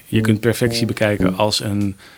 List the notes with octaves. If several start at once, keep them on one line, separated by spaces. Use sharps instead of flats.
A2
A#2
F#2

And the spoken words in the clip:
Je kunt perfectie bekijken als een,